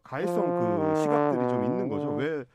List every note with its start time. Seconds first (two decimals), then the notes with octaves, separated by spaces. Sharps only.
0.23 F3
0.78 D#3
1.06 D3
1.34 B2
1.90 D3